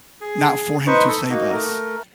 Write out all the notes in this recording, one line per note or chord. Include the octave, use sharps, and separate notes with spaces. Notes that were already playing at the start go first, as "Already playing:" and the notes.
G#4
D#4 B4 C5 C#6
A4
A#3 D#4 F#4
A3 A#4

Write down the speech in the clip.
not for him to save us.